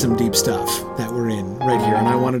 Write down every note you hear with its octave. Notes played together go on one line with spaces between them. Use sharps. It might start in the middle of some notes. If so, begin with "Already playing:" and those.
Already playing: F2 D#3 G3
G4
A#4
A#4
G#5
C6
G#5
A#2 G#3 A#5
G#5
G5
A#5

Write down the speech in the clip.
some deep stuff that we're in right here, and I wanted